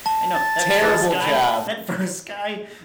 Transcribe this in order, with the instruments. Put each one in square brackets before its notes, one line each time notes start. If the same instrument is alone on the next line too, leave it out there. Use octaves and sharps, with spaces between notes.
[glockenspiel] A5
[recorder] A6
B5